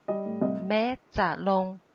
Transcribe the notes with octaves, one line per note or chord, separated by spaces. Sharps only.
G3 D#5
A2
C2 D#5